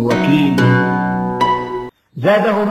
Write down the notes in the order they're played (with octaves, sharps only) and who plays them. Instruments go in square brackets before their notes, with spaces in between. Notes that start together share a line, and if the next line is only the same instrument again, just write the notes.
[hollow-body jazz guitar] F#3 D#4
[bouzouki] B2
[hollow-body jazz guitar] B5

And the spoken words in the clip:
وكيل. زادهم